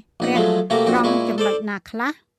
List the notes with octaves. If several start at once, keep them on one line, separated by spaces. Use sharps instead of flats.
A#1 D#4 F#5
F3 F#3 G#3 A3
C3 A3 A#3 F#4 A#5
A#1 C4 F#4
A#2 G#3 E4 C#6
A4 C5 D5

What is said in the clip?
ព្រះត្រង់ចំណុចណាខ្លះ